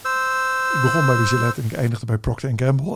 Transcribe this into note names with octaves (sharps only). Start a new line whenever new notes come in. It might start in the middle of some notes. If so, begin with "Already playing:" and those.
C5 E6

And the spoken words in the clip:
ik begon bij Gillette en ik eindigde bij Procter Gamble.